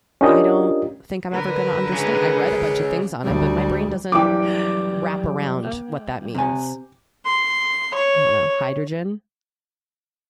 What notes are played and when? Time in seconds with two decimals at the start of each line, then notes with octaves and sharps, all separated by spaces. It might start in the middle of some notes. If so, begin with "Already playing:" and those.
0.21 C#4 D4 F4 G4 A#4 D#5
1.32 D3 A#4 B4
1.93 C#3 G#3
3.24 D2 G3
4.12 F#2 E3 G3 G5 D6
6.35 C3 G#5
7.25 C6
7.94 C#5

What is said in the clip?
I don't think I'm ever going to understand. I read a bunch of things on it, but my brain doesn't wrap around what that Uh. means. I don't know. Hydrogen?